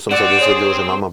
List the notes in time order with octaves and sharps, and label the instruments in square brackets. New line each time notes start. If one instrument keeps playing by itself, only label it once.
[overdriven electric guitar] C4 [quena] D5 [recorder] F#5
[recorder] G#4 [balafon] C#5 [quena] C6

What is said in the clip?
som sa dozvedel, že mama